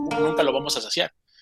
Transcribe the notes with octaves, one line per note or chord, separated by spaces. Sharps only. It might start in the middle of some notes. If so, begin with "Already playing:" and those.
Already playing: D4
A#3